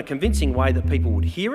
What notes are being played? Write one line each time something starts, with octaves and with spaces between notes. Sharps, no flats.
C#2
E2
E2